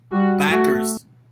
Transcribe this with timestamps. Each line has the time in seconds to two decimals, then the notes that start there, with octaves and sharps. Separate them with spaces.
0.12 G3 F#4
0.50 A3 F#4